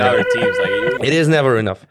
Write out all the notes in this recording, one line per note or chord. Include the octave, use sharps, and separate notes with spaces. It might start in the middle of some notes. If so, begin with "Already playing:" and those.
B4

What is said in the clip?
other teams. Like you, it is never enough.